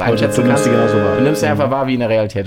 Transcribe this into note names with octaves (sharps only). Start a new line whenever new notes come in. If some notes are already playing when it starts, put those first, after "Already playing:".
D3 G#3 G#4 C5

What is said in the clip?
einschätzen du, du nimmst Die genauso wahr. Du nimmst sie mhm. einfach wahr wie in der Realität.